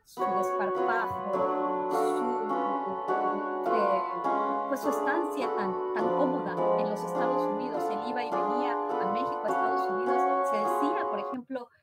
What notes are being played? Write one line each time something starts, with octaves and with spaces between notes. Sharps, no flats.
B3 F#4 C#5
F#3 B3 F4 B4
F#3 A3 D4
D4 F#4 A4 F5
C#4 F4 B4
G#3 D4 F#4 C#5
A3 F4 B4 F5
G#3 C#4 F4
A3 D4 G#4 D5
B3 F#4 A4
F3 B3 D4 F4
F3 G#3 B3
D4 F4 G#4 D5
B3 F4 A4 F5
D4 F4 G#4 D5
B3 F4 A4
C#4 F#4 C#5 F5
C#4 F#4 C#5 F5
B3 F4 G#4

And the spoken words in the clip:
su desparpajo, su, eh, pues su estancia tan, tan cómoda en los Estados Unidos. Él iba y venía a México, a Estados Unidos. Se decía, por ejemplo,